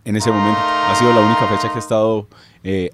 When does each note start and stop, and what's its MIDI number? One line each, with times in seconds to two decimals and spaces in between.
0.22 1.91 57
0.22 1.91 63
0.22 1.91 70
0.22 1.91 77
0.22 1.91 82
0.22 1.91 84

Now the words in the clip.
en ese momento. Ha sido la única fecha que ha estado eh,